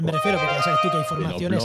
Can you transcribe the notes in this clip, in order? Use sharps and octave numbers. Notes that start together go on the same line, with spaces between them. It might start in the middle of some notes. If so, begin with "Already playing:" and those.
D#5
G5
C5
F5
D#5